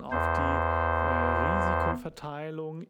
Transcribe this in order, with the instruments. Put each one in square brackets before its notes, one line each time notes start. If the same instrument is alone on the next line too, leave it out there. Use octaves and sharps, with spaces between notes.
[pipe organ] E2 C5